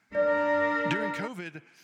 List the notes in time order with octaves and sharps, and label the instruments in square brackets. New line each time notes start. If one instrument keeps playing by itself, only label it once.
[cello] D4 A#4 [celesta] D5